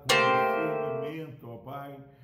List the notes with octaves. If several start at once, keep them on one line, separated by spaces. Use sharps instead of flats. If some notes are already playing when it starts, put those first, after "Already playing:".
A3 A#3 G4 C5